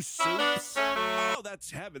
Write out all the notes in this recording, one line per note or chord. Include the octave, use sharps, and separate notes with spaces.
C#4 E4
B3 D4
A3 C#4
F#3 A3